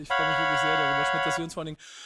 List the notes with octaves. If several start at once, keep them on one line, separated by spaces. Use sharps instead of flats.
C#5 F5 F#5 B5